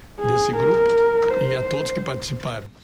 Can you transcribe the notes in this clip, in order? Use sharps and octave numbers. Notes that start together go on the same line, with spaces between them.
G#4
A#4
C5